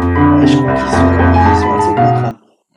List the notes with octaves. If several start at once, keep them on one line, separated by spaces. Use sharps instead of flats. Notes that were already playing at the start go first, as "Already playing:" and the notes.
Already playing: F2
D3 B5
C3
C2
F2
F2
G#5
G#2 A5
A5
B5
G#2
A5
B2 F5